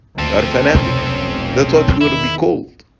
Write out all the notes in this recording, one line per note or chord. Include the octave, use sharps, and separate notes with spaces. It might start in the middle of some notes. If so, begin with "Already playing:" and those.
D2 C4 A4
F1 B1 C#4
E2 D#3 E4